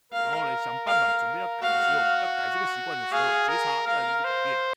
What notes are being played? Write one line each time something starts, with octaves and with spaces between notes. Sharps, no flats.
A#4 F5
F5
F#4 F5
G#4 F5
A#4
A#4 F5
C5